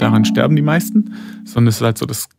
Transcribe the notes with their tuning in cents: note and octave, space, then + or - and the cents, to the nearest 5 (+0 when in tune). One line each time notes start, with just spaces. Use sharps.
F#3 +0 A3 -30 C#4 +0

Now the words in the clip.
daran sterben die meisten, sondern es ist halt so das